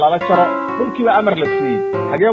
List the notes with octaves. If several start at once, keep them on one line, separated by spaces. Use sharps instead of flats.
F4 B4 C#5 F5
C#4 E4 C5
F#4
F5
G4
A2 F3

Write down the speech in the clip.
lala jaro. Dhulkii baa amar la siiyey. Xagee